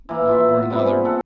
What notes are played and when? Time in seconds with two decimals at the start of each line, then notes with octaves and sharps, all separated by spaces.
0.09 E3 A#3
0.29 F4 E5
0.49 B3
0.70 C3 G3 A#3 B3
0.85 G#4
1.05 A4 F#5